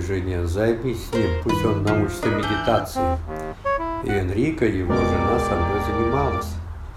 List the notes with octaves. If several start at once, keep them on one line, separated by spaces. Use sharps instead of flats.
A#4 C5
G2 D#3 B4
F3
D4 A#4 B4 D#5
E3 D4 G6
C4
D#2
C#5
E4
F#5
C#2 B2 G#4 A#4 D5 G5 D6